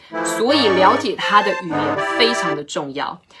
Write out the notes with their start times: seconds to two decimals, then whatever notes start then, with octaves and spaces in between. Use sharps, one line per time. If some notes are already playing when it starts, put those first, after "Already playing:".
0.12 E3 F3 A3 E4
0.49 G#2 C#4 D#4 D5 C#6
1.23 C5 A5
1.71 G#2 D3 G#3 B3 D4 D#4
1.96 E4 G4 D5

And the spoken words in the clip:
所以了解它的语言非常的重要。